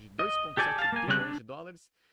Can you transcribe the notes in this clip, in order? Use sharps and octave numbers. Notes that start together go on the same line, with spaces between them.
D#5
G4 A4 D5 G#5
F5 A5
A#3 G#5
C#3 G3 C4 C#5 F#6
D4